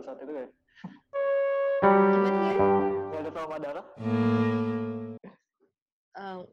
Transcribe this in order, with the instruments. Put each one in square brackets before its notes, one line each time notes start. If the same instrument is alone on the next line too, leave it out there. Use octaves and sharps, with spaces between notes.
[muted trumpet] C#5
[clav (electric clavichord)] F#3 G3 F#5 [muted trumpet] G4
[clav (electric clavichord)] G2
[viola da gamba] A2 A#3